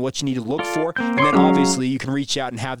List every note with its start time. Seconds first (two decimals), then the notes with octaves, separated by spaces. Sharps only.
0.59 F4 A4 D5
0.96 A#3 C4 G6
1.18 C#5 C6 D6 C7
1.33 F#3 G#3 C#4 F5 A#5